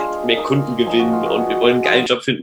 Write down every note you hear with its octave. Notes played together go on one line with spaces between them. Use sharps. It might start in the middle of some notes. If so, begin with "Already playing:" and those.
Already playing: G#3 D4 F4 G#4
A#3 D#4
F3 G#3 D#4 G#4
F#4
F4
F#4
G#3 B3 D4
F3 G#3 D#4 F4 G#4